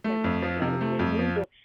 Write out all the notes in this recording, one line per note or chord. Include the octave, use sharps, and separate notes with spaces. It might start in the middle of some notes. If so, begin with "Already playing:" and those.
A3
F2
F3
C3
A3
F2
F3